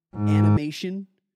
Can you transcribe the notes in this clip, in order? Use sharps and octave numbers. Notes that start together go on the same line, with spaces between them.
G#2